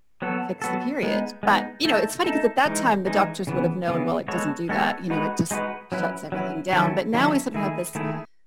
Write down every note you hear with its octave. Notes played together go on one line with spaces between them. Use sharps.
F#3 B3 F#4 A4
F#3 B3 F#4 A4
G#3 B3 D#4
G#3 B3 D#4
A3 D#4 A4
A3 D#4 A4
E3 G#3 D#4
E3 G#3 D#4
C#3 E3 B3
C#3 E3 B3
G#3 B3 F#4 A4 C#5
G#3 B3 F#4 A4 C#5
G#3 D#4 F#4 B4
G#3 D#4 F#4 B4
F#3 C#4 E4 B4
F#3 C#4 E4 B4
D#3 F#3 C#4 E4 A4
D#3 F#3 C#4 E4 A4
D#3 A3 E4 G#4
D#3 A3 E4 G#4